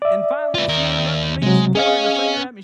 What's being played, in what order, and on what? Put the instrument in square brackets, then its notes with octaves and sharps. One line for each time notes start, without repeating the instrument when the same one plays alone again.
[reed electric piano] D5 E5
[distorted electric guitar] F4 B4
D#2 A#4
[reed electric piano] C3 F#3 [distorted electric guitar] G#3
[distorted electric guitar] C#4 C#5 [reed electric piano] G#4 D#5 F5